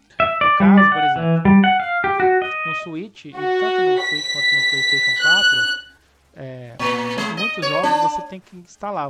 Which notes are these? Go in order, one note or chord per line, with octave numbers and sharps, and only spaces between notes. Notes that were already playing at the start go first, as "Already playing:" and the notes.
E5
D5
G3
D5
F#5
E3
G3
F#5
F5
G4
F#4
D#5
F#4
B6
F#6
A#2
G#3
D#5
C#5
D4